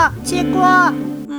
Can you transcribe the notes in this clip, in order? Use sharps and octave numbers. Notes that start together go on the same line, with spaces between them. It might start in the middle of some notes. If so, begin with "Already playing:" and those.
D3 B3 C4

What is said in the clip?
结果，嗯，